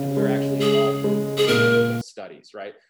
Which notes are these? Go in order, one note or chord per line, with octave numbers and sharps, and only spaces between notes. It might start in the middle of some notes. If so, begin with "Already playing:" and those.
Already playing: C#3
G#3
G#3 G#4
G#3
G#4
A#2 A#4